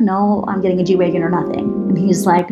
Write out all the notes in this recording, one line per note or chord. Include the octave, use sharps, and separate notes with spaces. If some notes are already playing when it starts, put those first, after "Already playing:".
G3 A#3
A#3 C#4
C4 D#4
C#4 F4
C4 D#4
D#4 G4
D#4 G4
C#4 F4
C4 D#4
G#3 C4
G#3 C4
G3 A#3
G#3
G#3 C4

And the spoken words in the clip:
No, I'm getting a G Wagon or nothing. And he's like,